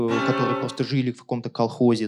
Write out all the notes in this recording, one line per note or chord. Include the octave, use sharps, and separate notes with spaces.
C3 A3 C#4